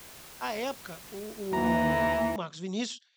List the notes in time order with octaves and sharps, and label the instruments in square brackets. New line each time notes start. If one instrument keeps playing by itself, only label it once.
[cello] D#2 [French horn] E3 [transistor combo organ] A#5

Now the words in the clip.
À época, o, o, o Marcos Vinícius